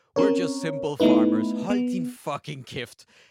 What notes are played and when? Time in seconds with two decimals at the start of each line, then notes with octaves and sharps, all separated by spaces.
0.16 C4 C#4 A#4 C#5
1.00 A3 B3 D#4 E4 B4
1.70 B3